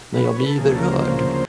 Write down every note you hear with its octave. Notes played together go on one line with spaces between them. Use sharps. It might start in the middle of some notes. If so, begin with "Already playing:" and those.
B4
C#5
B4
A4
D2 C#3 F3 A#3 G#4
A4
A#4
C5
C5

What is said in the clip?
Men jag blir ju berörd.